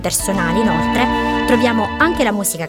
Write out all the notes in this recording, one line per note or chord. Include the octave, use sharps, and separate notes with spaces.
A#3 D4 A5 B5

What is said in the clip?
personali, inoltre, troviamo anche la musica